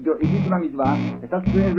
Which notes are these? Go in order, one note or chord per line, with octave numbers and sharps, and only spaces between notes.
G2 D3 F#3
A#2 F#3 B3 D4
C#2 B2 G3 A#3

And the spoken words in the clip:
hiciste una misma. Estás,